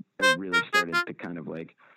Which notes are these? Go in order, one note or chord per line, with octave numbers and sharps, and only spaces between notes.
C5
A#4
G#4
F4